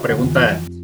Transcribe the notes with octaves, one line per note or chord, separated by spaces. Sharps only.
D2 F#4
F4
E3 E4
F4
F#4